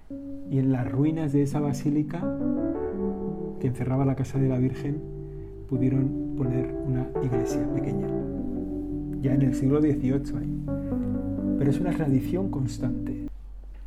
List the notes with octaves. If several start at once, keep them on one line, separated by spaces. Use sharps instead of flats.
G2 C#4
F#3
F#3 C#4
G2
G3 B3
D3
E2 C#4
B3 D4
E2 C#4 E4
F#4 A4
G3
E3
F#2
F#2
G3 E4 G4
D3
G2
G2
E3 D4 F#4
C#3
D2 E4 G4
D2
E3 F#4 A4
E4 G4
C#3 D4 F#4
C#4 E4
G3 E4 G4
E4 G4
F#2 C#4
B3 D4
F#3 D4 F#4
D3
G2 B3 D4
G2
F#3
D3
G2 C#4
B3
G2
C#4
G3 B3 D4
E3
A2
A2
E3 B3 D4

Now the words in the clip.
y en las ruinas de esa basílica que encerraba la casa de la Virgen pudieron poner una iglesia pequeña. Ya en el siglo XVIII, ¿eh? pero es una tradición constante